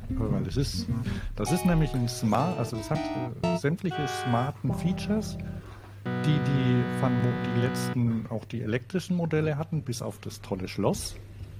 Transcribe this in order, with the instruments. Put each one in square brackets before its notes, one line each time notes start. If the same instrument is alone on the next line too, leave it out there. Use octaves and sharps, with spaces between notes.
[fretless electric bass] D1 C4
C3 D#3 G3 A#3
D#1
F#2 A#3
A2 C3 A#3
D1 F2 A#2 G3
[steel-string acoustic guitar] F#4 G4 D#5 F#5 G#5
F#2 A#2 D#3 G3 A3 A5
D#4 E4
A#3 D4 D#4 E5 F#5 G5
E2 F3 A4 E5 A#5
[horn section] G#3 F#4 G4
[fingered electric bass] F1 D#2 E3 G3
[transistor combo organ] B2 F#3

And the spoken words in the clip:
weil es ist, das ist nämlich ein Smart, also es hat äh, sämtliche smarten Features, die die Van die letzten auch die elektrischen Modelle hatten, bis auf das tolle Schloss.